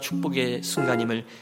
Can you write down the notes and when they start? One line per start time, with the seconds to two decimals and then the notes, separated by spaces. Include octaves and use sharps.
0.11 F3 C#4
0.77 E4 F4 G#4 F5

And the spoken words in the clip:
축복의 순간임을